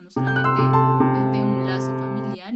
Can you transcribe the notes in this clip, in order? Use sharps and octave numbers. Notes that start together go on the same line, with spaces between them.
C3
G6
F#6
C6 E6
C3
A5 C6
C3